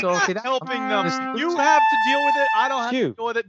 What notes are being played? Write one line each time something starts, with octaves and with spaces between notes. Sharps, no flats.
C4
A5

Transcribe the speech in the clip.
sort not it out. helping them. You have to deal with it. I don't have Stu, to deal with it.